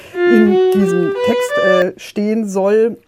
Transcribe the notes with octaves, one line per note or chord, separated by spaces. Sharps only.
F4
F#4
G4
B4
D5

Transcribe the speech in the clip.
in diesem Text äh, stehen soll.